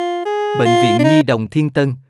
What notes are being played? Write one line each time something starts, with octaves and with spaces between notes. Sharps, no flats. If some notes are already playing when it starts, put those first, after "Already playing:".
Already playing: F4
G#4
F4
D4
D#4